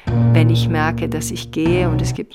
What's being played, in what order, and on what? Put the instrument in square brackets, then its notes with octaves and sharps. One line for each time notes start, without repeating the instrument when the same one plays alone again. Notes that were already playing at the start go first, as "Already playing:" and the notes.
[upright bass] C#2 A#2
B1 C3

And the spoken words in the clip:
wenn ich merke, dass ich gehe, und es gibt